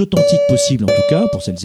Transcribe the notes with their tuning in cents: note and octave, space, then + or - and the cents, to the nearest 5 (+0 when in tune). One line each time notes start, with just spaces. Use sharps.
D5 -40
D5 -30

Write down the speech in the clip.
authentique possible, en tout cas, pour celles